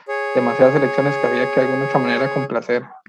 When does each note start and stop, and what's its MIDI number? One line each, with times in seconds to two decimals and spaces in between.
0.08 2.44 68
0.08 2.44 73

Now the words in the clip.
demasiadas elecciones que había que de alguna otra manera complacer.